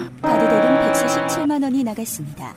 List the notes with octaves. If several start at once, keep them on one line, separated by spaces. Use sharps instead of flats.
E3 C4 C#4 D#4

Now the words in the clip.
카드 대금 147만 원이 나갔습니다.